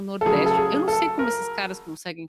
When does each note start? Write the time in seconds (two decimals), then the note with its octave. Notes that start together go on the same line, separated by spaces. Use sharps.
0.21 A4
0.25 C#3 F#3 A3 G#4
0.46 A4
0.57 G#4
0.88 A4
1.19 A#4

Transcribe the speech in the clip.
Nordeste. Eu não sei como esses caras conseguem